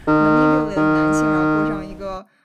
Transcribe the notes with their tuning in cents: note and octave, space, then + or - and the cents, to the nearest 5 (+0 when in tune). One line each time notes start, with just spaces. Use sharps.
D#3 -20
D#3 -15